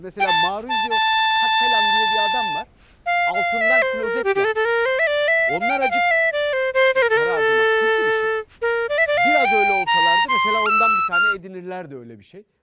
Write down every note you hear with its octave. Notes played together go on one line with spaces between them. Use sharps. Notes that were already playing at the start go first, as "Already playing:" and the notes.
G5
A5
A5
A5
F5
F5
E5
C5
A#4
G4
G4
A4
A4
A#4
C5
E5
D5
E5
F5
F5
G5
G5
F5
E5
D5
C5
C5
C5
A#4
A4
A#4
A4
A#4
D5
E5
D5
F5
G5
A#5
C6
F6
E6
F6